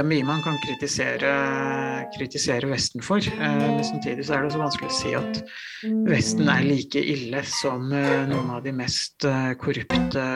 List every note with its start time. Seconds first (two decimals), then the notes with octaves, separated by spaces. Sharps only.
0.19 A5
1.17 G#3 A#3
3.27 A3
3.60 A#3
3.79 F#4
4.27 D#2
4.49 F4
4.82 C4
5.01 E5
5.18 A3
5.83 A3
6.21 A2 F3 A3
7.52 A#5 D6 B6 C7
8.03 A#4 B4 F5 A5 E6
8.30 A#2 D#3 E3 C6
9.90 A#1 F3 B3 C5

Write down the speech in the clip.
er mye man kan kritisere, kritisere Vesten for, men samtidig er det også vanskelig å si at Vesten er like ille som noen av de mest korrupte